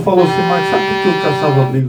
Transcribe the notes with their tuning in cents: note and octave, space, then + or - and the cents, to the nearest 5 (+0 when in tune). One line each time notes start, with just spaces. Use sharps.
G3 -20